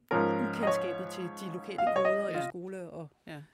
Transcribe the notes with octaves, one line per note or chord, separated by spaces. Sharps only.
G#2 F3 C#4 A#4
D#5
C#5
F5
D#5
C#5
D#5
F4